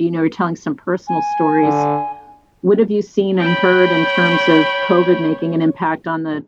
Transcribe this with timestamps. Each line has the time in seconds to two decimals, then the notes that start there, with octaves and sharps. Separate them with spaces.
1.08 G#5
1.62 D3
3.39 C#5 G5 B5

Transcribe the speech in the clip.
You know, you're telling some personal stories. What have you seen and heard in terms of COVID making an impact on the